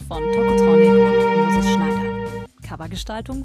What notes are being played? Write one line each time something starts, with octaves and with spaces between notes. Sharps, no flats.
G3 A#4